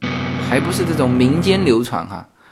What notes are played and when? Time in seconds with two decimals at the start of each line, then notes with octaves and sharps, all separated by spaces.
0.03 F#2 C3 B3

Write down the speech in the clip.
还不是这种民间流传哈，